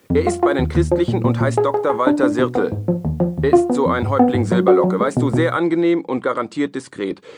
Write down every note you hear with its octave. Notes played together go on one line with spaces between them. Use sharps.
F2
F4
F4
D#2
D#2
F3
A#2
A#2
A#2
G#4
G#4
G#4
D4
D4
B2
B3
G#2
F3
D#2
F3
D#2
F4
B3
F2
G#2
B3
G#2
F#3
F#4
F#3
G#3
B2
B2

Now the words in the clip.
Er ist bei den Christlichen und heißt Dr. Walter Sirtel. Er ist so ein Häuptling Silberlocke, weißt du, sehr angenehm und garantiert diskret.